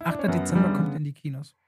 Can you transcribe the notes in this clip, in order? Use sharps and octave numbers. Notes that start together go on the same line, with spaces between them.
E4
D4
C#4
F#2 B3
D3
G3
C#3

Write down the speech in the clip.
8. Dezember kommt in die Kinos.